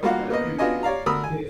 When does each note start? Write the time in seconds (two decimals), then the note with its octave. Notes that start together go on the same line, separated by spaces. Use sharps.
0.03 G3 A#3 F4 F#4 F5 F#5
0.30 A#3 B3 D#5
0.58 B3 D4 F4 F#4 D#5 G#5
0.83 C#5 D5 F5 A#5
1.06 D2 A#4 B5 D#6 E6
1.23 G#5